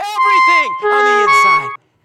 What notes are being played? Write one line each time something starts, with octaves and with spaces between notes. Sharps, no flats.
C6
G#4
C#6